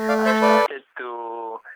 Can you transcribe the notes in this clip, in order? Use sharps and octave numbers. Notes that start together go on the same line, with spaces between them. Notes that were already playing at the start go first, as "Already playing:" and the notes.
Already playing: A3
D5 F5
A4 C5 E5
B4 D5